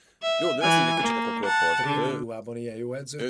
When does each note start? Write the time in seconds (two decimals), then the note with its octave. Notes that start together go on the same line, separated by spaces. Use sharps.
0.22 E5
0.61 E3 G#5
1.00 A#3
1.46 F#5 A5
1.87 D3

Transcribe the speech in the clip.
jó, de beszéljünk egy kicsit akkor Kloppról. Tréningruhában ilyen jó edző, őt...